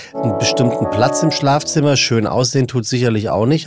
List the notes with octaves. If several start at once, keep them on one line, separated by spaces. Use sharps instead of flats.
D3 E3 F#3 A3 C#4 A4
D4 F#4 C#5 D#5
E2
D2